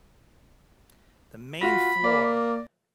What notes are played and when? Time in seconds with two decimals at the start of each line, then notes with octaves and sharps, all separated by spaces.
1.61 F4 F#4 B5 A#6
2.04 A#3 D5